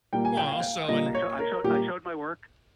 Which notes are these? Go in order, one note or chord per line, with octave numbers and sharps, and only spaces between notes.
A#2 G3 A#3 G5
G#5
G5
F5
A#2 G3 A#3 D#5
C#5
A#4
A#2 G3 A#3 G4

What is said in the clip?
Well, also, in I, show, I showed I showed my work,